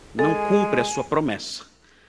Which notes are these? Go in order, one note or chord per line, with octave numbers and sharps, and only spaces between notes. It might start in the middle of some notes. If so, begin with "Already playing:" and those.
G#3 A4 G#5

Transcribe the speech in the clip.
não cumpre a sua promessa.